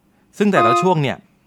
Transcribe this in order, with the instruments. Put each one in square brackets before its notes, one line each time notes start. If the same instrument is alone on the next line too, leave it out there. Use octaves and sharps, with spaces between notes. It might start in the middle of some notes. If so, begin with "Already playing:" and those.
[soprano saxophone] F4 [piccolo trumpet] D#6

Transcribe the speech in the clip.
ซึ่งแต่ละช่วงเนี่ย